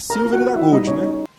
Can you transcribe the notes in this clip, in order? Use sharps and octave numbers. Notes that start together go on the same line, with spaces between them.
C4 A#4 A#5
F4
F#4 F#5
C4
E4 F#4 E5
G3 D#4 D#5
B3 C#4 C#5
D#4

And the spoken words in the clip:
Silver e da Gold, né?